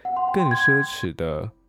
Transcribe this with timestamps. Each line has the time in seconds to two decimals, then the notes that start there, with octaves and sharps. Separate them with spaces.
0.05 F#5
0.17 C6
0.28 G5
0.40 C6
0.51 G#6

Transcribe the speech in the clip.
更奢侈的